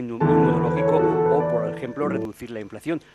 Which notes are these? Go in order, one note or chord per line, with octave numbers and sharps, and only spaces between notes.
E2 D3 A3 A5
B4
B4
C#5
A4
F#4
A4
B4
D5
A2 F#3 A3